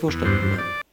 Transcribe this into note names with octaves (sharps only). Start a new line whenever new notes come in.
E2
G2 C5
G2
D5